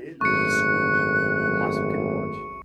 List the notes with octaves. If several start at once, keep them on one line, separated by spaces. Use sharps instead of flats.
G#1 F#2 A3 C#6 F#6 C#7